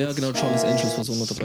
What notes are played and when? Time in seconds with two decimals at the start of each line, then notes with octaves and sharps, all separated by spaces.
0.34 A#3 D#4 F4 G4 E5 G#5
0.47 A#2 E3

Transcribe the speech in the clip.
ja genau, Charlie's Angels war so noch dabei.